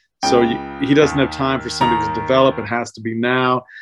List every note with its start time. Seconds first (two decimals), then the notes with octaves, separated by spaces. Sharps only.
0.23 C#2 C#3 G5
1.02 D#2 D#3
1.81 D#2 D#3 A#5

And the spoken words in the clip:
So you, he doesn't have time for somebody to develop. It has to be now.